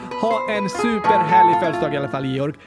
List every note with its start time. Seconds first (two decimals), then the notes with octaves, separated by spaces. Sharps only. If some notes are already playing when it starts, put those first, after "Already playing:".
Already playing: B2
0.11 B4
0.31 C5
0.55 B4
0.75 F4
0.79 G#4
1.04 A2 F3 A3 B4
1.29 A4
1.53 F4
1.64 E4
1.73 F4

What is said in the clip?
Ha en superhärlig födelsedag i alla fall, Georg.